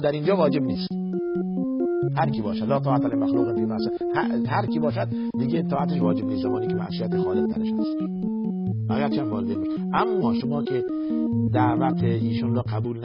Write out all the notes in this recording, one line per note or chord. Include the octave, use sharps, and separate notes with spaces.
F#3
C4
F#3
F#3
F4
F#3
C4
F4
C#3
A3
A3
C#3
C#4
C#4
F4
A3
F4
F4
A#3
A#2
A#3
A#2
A#3
A#3
F3
F3
C4
C4
F#4
F3
F3
F#4
A3
A3
D#4
F#3
A3
F#3
A2
A3
D#4
A#3
D#4
F#3
F#4
A#3
A#3
F#4
D#4
A#3
A2
D#4
F3
A2
A#3
A2
A2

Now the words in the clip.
در اینجا واجب نیست. هر کی باشد لا طاعت لمخلوق فی معصیت هر کی باشد دیگه اطاعتش واجب نیست زمانی که معصیت خالق درش هستش. اگر چند والدین باشه اما شما که دعوت ایشون را قبول